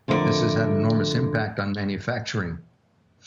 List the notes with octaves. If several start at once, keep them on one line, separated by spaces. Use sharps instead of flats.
F2 D3 A3 F4 A#4 D5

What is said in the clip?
this has had enormous impact on manufacturing